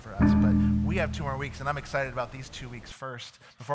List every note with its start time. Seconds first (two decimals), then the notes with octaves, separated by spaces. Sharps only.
0.19 D#1 G#3 A#3 D4